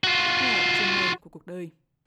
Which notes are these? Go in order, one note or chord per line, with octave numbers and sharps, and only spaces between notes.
F4 F#4